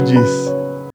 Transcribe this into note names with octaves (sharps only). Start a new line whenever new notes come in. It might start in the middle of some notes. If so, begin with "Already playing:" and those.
Already playing: C#3 F#3 B4
B4
C#5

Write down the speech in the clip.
diz: